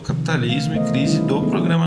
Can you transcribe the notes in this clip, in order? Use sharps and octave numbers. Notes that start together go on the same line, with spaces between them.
C3 D#3 F3
A3 B4 F5
E3 A3 B3 A#4 C5 D#5
D#3 G3 C#4 D4 E4
G#3 B3 C#4 D#4 G#4 A4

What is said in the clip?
capitalismo e crise do programa